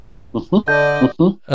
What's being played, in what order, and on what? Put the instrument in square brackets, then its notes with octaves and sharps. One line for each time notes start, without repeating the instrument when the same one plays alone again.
[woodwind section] D3 [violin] D5 D#5 [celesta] G6